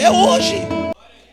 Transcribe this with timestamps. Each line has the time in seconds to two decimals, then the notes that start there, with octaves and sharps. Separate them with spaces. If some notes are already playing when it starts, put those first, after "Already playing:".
Already playing: A3
0.09 A2
0.24 E4
0.39 E4
0.55 E4
0.71 E4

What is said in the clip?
É hoje.